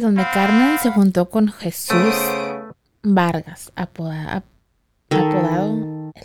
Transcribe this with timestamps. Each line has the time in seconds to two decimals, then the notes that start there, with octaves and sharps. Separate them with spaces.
0.18 C4 F5 F#5 B5
1.90 C#3 A3 B3 C5 D#6 D7
5.11 D#3 A4